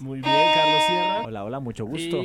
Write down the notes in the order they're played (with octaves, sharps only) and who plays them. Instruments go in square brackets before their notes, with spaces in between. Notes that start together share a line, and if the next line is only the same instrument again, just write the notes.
[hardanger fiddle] D#4